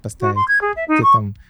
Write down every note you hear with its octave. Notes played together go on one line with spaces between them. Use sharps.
F#4
C6
G#6
G#4
E5
D#4
C#6